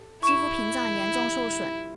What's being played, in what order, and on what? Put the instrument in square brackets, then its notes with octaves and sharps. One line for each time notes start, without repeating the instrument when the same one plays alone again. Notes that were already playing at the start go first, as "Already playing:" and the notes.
[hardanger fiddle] E4 [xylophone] C#6 E7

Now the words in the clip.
肌肤屏障严重受损，